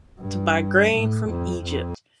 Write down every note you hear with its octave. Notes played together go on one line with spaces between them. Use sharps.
G2
A2
F2
F2